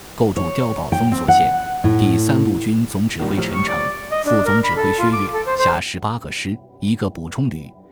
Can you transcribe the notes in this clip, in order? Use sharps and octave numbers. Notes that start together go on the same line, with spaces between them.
C#5
G5
C4
F#5
A2
G2 A#2 D#3
A2 C3 F3
C#6
D5
D#5
D4
A#4
B5
A4
F4
D6
A4
C5
C5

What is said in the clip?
构筑碉堡封锁线。第三路军总指挥陈诚，副总指挥薛岳辖十八个师，一个补充旅，